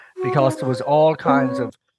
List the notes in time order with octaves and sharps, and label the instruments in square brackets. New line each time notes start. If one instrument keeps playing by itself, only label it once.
[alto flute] F#4
D#4
C5
[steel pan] C4 B4 [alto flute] C#5